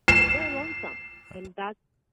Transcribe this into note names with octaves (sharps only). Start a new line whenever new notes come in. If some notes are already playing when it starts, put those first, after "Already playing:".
C7 E7